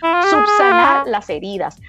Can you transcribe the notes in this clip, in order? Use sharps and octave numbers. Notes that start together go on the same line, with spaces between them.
E4
F4
G4
G#4
G#4
G4
F4
C#4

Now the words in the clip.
subsanar las heridas.